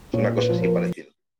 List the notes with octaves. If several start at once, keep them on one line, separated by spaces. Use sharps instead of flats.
A#2 C#5
B4
F3
A#4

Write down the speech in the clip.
Es una cosa así parecida.